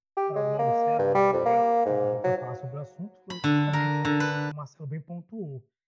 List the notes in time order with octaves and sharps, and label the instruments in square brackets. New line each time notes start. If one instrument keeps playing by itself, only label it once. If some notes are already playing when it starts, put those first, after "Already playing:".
[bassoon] G4
G#3
A#3
G2
G3
F2
A#3
G#2
F#3
[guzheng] B5
D3
A#4
D3
B4